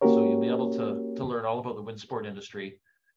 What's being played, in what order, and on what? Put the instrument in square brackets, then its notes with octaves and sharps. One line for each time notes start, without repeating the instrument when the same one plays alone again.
[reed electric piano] A#3 C#4 F#4 G4 A#4 C#5